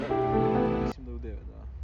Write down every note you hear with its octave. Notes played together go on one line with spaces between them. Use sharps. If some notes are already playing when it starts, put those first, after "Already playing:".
Already playing: B2 A3 D4
E4 G4
C3 E3 A3 B3 E4
B3